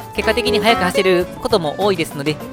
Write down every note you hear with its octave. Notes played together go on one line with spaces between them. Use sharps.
E4 G#4
C4 F#4
C#5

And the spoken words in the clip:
結果的に速く走ることも多いですので、